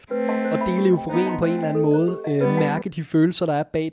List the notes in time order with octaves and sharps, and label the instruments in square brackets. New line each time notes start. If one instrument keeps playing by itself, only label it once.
[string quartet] A3 C4 [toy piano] B4
[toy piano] D#5 F#5 A5 C6
C5
E5 B5
G4
D#5 G5
[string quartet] B3 D#4 [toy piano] C5
[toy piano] D#5 A5 C6
[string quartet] A3 C4 [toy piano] C5
[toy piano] D#5 G5
A4
C5 D#5
G4
D#5 F#5
[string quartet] G3 B3 [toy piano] B4
[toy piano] F#5 A5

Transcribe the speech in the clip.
at dele euforien på en eller anden måde, øh, mærke de følelser, der er bag